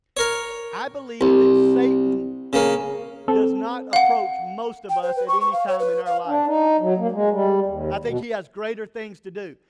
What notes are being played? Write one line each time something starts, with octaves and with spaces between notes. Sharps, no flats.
A#4 C#5
C2
C#3 A#3
C4 A4
F5 F#5
G5
C5
B4
C#6
C#6
F5
C#5
B4
F5
D4
D#4
F#3
A#3
G#3
G3
D#2
B2